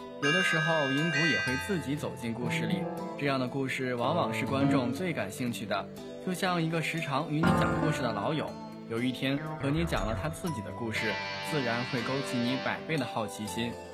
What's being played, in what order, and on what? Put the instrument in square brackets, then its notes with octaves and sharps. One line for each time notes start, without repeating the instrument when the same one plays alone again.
[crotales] D#6 G6 G#6 D7 F7
G6 A#6 B6 D#7 F7
[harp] E3 G4 A5
F3 F#3
A4 C5 D5 F5 G#5
B5 C#6 C7
[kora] A2
C#3
[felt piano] D#1 A#1 D3 E3 C6 F6
D4
[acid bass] D#3
A#2
D2
D1
F#2
[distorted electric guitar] G3 D4